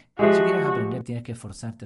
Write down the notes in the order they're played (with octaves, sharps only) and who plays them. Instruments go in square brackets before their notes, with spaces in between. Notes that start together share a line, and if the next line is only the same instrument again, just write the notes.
[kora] F3 G#3 [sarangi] F#4 [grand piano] G4 E5